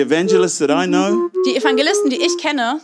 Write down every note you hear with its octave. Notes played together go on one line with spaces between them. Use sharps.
A4
C#4
D4
F4
F#4
A4
G#4
F4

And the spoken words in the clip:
evangelists that I know Die Evangelisten, die ich kenne,